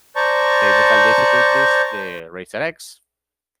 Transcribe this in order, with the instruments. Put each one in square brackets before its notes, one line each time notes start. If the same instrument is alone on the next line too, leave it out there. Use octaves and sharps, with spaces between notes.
[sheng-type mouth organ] C5 D5 A5 A#5 C#6